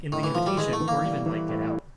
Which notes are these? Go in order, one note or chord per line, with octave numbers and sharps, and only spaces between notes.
A2 D#3
E3
E3 F3
G3
E3 G#3
A3
E3
A#3
G3
E3
A2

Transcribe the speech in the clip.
in the invitation, or even like Get Out